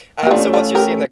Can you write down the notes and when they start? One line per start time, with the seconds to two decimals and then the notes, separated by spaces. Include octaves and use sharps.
0.23 A#3
0.27 G4
0.31 A3 C#4 D4 F4
0.54 F4 A4
0.75 G4 A#4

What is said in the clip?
Uh, so what's your scene that